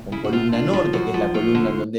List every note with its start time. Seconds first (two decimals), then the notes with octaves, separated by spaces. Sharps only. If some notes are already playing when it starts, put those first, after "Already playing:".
0.12 C#3 E4
0.24 F#4
0.33 A3 F4
0.53 D4 F4
0.73 F3
0.93 F#2 F#4
1.14 F3
1.34 A3 F4
1.55 D3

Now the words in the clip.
con Columna Norte, que es la columna en donde